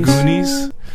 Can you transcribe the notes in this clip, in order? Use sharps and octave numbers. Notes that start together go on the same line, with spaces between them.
C#4